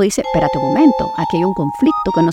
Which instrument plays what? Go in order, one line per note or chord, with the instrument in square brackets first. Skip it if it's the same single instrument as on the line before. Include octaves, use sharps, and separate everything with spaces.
[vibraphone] C5 G#5 [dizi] A5
[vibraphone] G#5 A#5
[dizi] D#6
A#5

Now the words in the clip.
dice, espérate un momento, aquí hay un conflicto que no